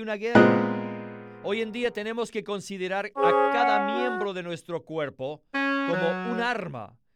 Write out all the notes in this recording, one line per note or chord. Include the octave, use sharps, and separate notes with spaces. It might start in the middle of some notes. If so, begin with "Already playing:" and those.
A#2 G#3 B3 C4 D#5 F#6
C#4 G#4 C5 C#6
F#5
F#4
C#4
F#3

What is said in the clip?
una guerra. Hoy en día tenemos que considerar a cada miembro de nuestro cuerpo como un arma